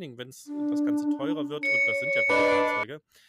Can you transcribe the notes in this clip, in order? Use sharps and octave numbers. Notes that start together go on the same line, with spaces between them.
D4
C#5 C#7
D4 B4 D#5